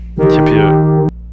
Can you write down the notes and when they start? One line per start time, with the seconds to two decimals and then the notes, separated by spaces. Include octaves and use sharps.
0.18 D#3 G4